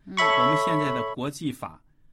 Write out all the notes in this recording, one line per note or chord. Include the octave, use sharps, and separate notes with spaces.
A4 C#5 E5 B5 C#6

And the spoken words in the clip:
嗯，我们现在的国际法